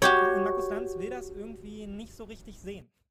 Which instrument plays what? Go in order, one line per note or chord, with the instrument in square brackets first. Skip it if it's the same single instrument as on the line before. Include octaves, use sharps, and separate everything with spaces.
[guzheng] F#4 G4 C#5